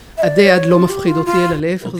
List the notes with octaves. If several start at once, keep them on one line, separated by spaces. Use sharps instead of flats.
E5
D5
C#5
F4
G4
F4
F4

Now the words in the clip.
עדי עד לא מפחיד אותי, אלא להפך, אוקיי.